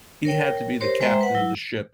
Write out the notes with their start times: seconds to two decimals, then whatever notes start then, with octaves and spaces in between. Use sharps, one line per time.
0.25 A#4 C#5 G5
0.80 G4 A#4 C5 C#5 C6
1.00 G#3 C5 E5 G5 A#5 C6
1.21 B4 F#5
1.35 F#3 E4